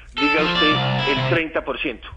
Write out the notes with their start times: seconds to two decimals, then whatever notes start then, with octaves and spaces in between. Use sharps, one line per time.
0.18 A4
0.38 F3
0.55 D5
0.71 C2
0.99 E4
1.17 C3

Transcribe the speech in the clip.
diga usted, el 30%.